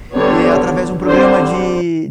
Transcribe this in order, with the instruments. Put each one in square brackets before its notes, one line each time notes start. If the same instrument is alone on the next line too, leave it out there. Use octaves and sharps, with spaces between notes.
[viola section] D3 G3 B3 D4 C#5
D3 G3 C4 C5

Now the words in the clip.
eh, através de um programa de,